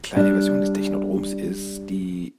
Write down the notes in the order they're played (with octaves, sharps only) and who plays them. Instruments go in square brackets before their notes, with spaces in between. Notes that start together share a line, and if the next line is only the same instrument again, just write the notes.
[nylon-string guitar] G3 D4